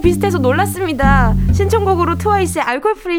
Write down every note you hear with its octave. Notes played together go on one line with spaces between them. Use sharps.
G2
F1 F#3
F2